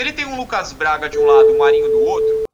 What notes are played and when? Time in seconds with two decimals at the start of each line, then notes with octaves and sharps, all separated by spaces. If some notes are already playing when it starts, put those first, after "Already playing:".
1.13 A4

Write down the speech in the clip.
ele tem um Lucas Braga de um lado, o Marinho do outro,